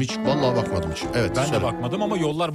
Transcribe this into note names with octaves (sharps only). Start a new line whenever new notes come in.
A3
D4
F3
G3 B3
D5
E4
A4
E3 C4
E3 C5
E3 E4
F3
G4
E3 B3
B4
F3
D4
E3
F4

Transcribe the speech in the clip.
Hiç vallahi bakmadım hiç. Evet. ben söyle. de bakmadım ama yollar